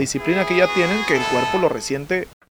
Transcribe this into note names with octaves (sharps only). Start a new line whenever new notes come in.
B3 E4 G#4
B3 F#4
G#3 B3 E4 A4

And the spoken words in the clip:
disciplina que ya tienen, que el Sí. cuerpo lo resiente,